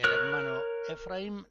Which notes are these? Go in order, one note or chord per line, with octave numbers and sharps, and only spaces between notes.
A#4 C#5 F6 F#6